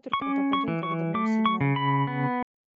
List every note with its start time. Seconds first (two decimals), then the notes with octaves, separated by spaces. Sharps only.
0.13 C#6
0.22 C#4 D6
0.53 C#6
0.68 E3
0.83 C#6
1.14 A3 D6
1.46 C#6
1.61 C#3
1.76 B5
2.07 B3